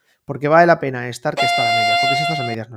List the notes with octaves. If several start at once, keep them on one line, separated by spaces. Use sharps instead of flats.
F5